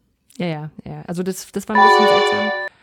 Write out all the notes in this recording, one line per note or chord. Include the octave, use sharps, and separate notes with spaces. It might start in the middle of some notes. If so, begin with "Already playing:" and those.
F#4 G#4 D5 G5 B5 A6